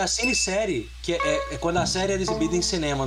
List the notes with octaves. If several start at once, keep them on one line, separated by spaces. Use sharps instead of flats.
E7
C#5
C2
A3